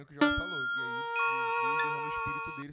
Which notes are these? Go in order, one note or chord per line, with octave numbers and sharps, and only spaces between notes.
D4 F6
A#4
C#6 D#7
A6